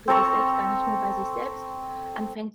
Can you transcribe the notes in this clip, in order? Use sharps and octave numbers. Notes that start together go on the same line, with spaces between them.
C4 A4 A#5 C#6